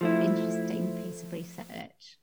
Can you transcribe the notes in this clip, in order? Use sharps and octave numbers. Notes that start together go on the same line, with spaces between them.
F3 A3 E4